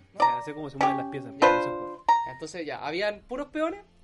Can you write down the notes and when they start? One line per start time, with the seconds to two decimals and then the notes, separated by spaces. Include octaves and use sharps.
0.20 D5 A#5
0.81 C#4 G4
1.42 D4 F4 B4 C5
2.09 A#5